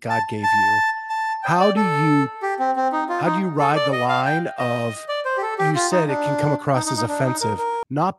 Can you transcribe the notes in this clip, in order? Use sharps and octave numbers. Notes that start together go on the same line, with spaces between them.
A5
A5
A5
G5
D5
A4
G4
C4
C4
D#4
F4
D#4
A4
D5
D#5
F5
G5
D#5
D5
C5
G4
A4
G4
F4
D#4
D4
D#4
D#4
D#4
D4
D#4
A#4
A#4